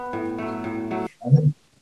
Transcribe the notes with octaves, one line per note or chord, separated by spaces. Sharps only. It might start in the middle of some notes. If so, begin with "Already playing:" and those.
Already playing: B3
A2
F#3 A3
A2
F#3 A3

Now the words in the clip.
I think